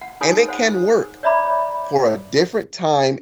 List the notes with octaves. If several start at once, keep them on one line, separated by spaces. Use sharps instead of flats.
F#5
D#4 G#4 C#5 G#5 D#6
C5 F#5
C#5 D5 E5 A#5 B5 D6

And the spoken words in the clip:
And it can work for a different time.